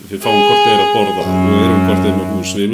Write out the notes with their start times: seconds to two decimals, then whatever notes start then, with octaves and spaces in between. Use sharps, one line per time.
0.23 G#4
1.24 F#2